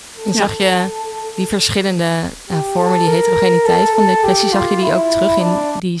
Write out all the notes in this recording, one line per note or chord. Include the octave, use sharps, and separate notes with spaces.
A4
G4
A4
A#4
A4
A4
G4
F4
E4
D4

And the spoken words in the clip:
En zag je die verschillende nou, vormen, die heterogeniteit van depressie, zag je die ook terug in die